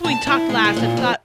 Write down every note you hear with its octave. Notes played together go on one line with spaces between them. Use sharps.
A5
E4
G#3
G#3
A#2
F2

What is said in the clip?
we talked last, I've thought